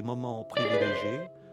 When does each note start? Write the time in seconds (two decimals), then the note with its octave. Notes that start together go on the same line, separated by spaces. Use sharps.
0.57 D5
0.65 G#4
0.73 B4
0.82 C5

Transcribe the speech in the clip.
moments privilégiés.